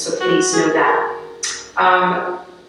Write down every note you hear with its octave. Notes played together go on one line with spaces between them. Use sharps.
F#4
G#4
A#4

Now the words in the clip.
so please know that. Um,